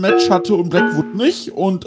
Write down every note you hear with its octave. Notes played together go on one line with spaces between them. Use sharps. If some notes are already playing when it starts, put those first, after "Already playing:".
F4 A#4 F#5
A#3 G#4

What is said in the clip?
Match hatte und Blackwood nicht und